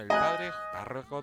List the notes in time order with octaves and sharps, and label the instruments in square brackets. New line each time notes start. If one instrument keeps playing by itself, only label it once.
[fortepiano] D#5 G#5 F#6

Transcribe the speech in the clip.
el padre párroco